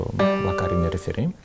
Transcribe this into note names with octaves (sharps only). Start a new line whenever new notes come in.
G3